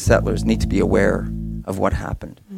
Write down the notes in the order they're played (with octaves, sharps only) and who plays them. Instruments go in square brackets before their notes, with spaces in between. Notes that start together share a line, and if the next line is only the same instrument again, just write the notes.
[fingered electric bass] A1 A2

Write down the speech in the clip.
settlers need to be aware of what happened,